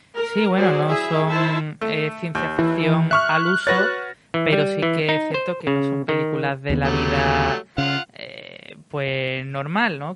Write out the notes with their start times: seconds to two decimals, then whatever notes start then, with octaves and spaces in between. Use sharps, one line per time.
0.15 A#4
0.55 F#3 F#4 G#4 C5 D5
0.87 E4 G#4 E5
1.28 D#3 E4 C5 E5 A5
1.81 A3
2.35 D#2
2.59 E3
3.11 E5 C#6 F6 F#6
3.67 F#4 B4 C#5 A6 A#6
4.34 E3
4.53 G3
4.82 E3
5.09 D#4
5.34 C5
5.67 C#3
6.09 D#3
6.70 D#2 D3 B3
6.84 F#3 G3 A3
7.78 C#3 F4 F5 F#5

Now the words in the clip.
Sí, bueno, no son eh, ciencia ficción al uso, pero sí que es cierto que no son películas de la vida eh, pues normal, ¿no?